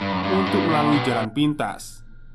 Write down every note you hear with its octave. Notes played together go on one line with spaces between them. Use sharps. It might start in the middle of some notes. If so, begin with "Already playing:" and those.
G2
F#2
G2
F#2
G2
A#2
B2